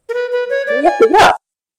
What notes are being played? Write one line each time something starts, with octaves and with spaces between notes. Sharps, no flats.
A#4
B4
B4
C#5
D5
G#5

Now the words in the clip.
Det är jättebra.